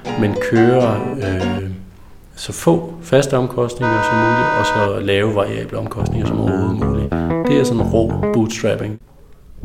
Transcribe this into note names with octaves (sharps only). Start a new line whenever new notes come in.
A#2 D3 G3 F4 G#4 A#5
B4
F4 A4 F#5
E2 B2 G3 A3
A3 C#4
D3 A#3 C#5 F5 A#5
D#4 B4
D#1
A1
F#2
C#2
E2
E3
B3
F1
F#1
G#3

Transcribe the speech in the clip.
men køre øh, så få faste omkostninger som muligt, og så lave variable omkostninger som overhovedet muligt. Det er sådan rå bootstrapping.